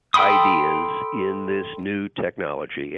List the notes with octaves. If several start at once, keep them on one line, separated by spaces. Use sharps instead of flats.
A4 G5 B5 C6 D#6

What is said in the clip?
ideas in this new technology.